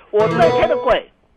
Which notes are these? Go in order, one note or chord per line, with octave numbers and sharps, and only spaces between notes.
E3
A#3
B3